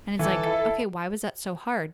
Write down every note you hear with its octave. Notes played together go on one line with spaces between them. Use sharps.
E3 A4
E4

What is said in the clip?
And it's like, okay, why was that so hard?